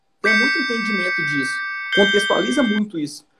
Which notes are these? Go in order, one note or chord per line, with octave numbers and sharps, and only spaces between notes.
D6 G6 B6 C#7
G6 C7 G7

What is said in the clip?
Tem muito entendimento disso. Contextualiza muito isso.